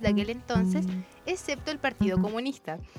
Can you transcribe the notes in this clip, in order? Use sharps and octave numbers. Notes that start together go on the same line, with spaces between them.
G#3
F#3
G#3
F#3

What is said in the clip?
de aquel entonces, excepto el Partido Comunista.